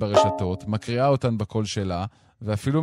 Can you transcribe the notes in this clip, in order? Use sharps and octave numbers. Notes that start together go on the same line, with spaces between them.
C#3 D#5 A5